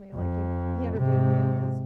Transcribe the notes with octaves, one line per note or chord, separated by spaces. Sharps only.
F2
G#2 C3